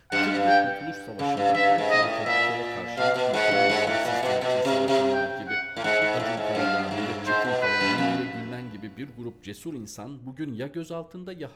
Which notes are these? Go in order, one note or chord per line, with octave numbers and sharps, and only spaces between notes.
F#2 F#5
G2
G5
C#3
G2
G2 E5
G#2
D#5
A2
A#2 E5
B2 F5
B2
G#2 F#5
G2
G#2
A2
A#2
B2
B2
C3
C3
G5
F#5
A2
G#2 F#5
G#2
A2
G#2
F#2 F5
G2
G#2 C5
B2
B4
F#2
F2